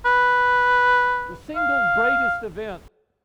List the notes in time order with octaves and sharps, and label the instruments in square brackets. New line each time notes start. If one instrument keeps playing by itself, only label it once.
[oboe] B4
F5